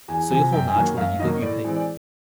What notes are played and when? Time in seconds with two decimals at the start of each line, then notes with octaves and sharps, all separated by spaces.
0.08 E2 G#5
0.31 C3 F3 G#5
0.53 F#2 G5
0.68 G#5
0.75 D#3 F#3 A#3
0.97 F#2 F5
1.19 D#3 F#3 A#3 D#5
1.42 A2 D5
1.64 E3 G#3 C4
1.76 D5